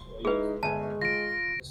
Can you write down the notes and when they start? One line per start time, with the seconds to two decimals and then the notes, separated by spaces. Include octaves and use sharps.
0.25 G#3 D#4 E4 G#4 B4
0.63 G1 G#3 E5 G#5 A5
1.01 F4 A#6 D7